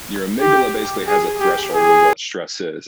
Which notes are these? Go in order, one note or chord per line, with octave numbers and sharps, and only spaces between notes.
G4
G#4
G4
G#4